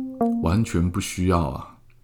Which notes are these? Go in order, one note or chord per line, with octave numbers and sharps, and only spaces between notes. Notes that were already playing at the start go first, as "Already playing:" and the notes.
Already playing: C4
A#3